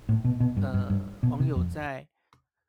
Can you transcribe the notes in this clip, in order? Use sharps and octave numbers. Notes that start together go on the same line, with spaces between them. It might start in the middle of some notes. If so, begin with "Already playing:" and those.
A2
B2
B2
G2
G2
G2
B2
C3
F2